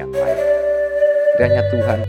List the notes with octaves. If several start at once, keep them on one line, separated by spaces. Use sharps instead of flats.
C#5
E5
D5
C#5
E5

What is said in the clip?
yang lain. Kiranya Tuhan